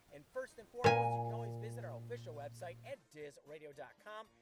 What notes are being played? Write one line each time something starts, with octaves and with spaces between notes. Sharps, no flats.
A#2 G#5